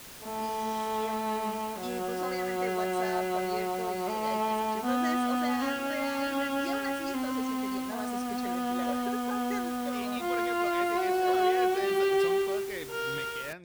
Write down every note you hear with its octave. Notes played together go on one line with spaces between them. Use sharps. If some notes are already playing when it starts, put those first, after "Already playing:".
A3
F#3
A3
B3
C#4
C4
B3
F4
F#4
G4
A#4